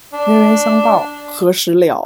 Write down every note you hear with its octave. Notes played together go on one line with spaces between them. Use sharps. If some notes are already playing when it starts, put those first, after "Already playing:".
D4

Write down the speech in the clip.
冤冤相报。何时了？